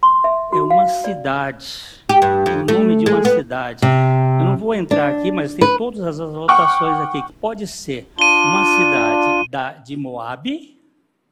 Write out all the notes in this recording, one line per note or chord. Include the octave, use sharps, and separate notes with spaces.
C6
E5
F#4
F5
D5
G4
G2
F2
A3
G#3
B3
C3
D4
B4
F#5 G5 C#6 D6 F6
D4 F4 D#7 G7